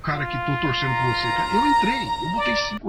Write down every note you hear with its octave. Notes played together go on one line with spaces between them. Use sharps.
F4
A#5
D5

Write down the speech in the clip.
cara que tô torcendo por você, cara. Eu entrei, eu botei cinco